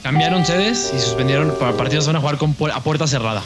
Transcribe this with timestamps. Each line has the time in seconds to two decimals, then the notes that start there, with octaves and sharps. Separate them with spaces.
0.15 G4 F#5
0.83 F#2
1.68 G#2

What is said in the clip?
Cambiaron sedes y suspendieron para partidos van a jugar con pu- a puerta cerrada.